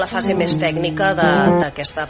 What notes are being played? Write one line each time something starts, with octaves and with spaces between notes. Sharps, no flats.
A#3
G3
F3
D#3
F3
G3
F3